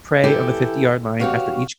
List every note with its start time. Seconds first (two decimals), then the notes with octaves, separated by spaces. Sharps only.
0.24 E3 E4 G4 A4
1.20 F#4 G4 A4 B4 C#5 F5